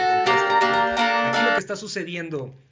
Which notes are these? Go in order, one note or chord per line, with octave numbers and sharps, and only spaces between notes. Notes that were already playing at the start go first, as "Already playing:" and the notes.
Already playing: F#4 A4
A#3 D4 G4 A#5
A#5
A#3 D4 G4
A#5
A#3 D4 A4 A#5
A#3 D4 A4